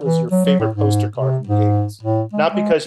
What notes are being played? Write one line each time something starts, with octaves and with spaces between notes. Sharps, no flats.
E3
F#3
F#3
A2
G#2
C3
G#2
A2
G#3
G#3